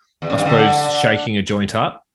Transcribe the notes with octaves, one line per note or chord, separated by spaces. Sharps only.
E2
F#2
G2
D3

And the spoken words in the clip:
I suppose, shaking a joint up.